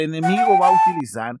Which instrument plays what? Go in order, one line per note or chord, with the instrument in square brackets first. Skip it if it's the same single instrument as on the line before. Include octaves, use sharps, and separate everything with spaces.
[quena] F#5
F#5
G5
G5
A5